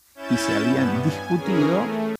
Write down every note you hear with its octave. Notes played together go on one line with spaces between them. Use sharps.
C#4 E4 G6 A6 E7
G2 B3
G#5
E3 C#4 G#4 A#4
A3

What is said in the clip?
y se habían discutido